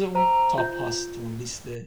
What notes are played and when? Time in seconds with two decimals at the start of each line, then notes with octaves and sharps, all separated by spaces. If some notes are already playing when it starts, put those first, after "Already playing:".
0.15 C5 A#5
0.58 F4 G6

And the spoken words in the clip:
اون top هاست تو اون لیست